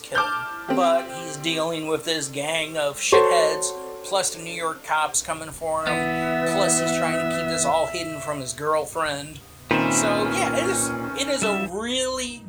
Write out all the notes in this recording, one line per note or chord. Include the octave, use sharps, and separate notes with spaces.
A5 D6 F6 G6
C4 G4
F#4 A4 C5 C#5
E3 B3 E5
A#2 D#3 C4 C#4 B4 E5 E7
G3 E5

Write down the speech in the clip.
killing. But he's dealing with this gang of shitheads, plus the New York cops coming for him, plus he's trying to keep this all hidden from his girlfriend. So yeah, it is it is a really